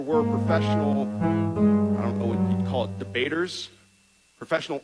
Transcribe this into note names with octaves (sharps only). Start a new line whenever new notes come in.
G#2 A#3
G#3
E3
G2 G#3
G#3
F#3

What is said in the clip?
were professional, I don't know what you'd call it, debaters, professional